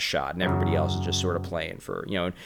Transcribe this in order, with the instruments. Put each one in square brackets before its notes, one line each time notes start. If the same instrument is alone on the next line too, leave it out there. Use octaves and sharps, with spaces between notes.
[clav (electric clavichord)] F#2 C#3